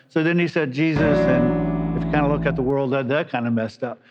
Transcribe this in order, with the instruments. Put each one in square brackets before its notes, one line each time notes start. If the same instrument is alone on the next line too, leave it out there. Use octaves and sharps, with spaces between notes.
[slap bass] A1 [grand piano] F#3 D4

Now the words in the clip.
So then he said Jesus and if you kind of look at the world, that, that kind of messed up.